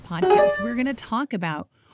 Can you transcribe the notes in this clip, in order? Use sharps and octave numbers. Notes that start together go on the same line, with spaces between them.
F#4
G#4
D5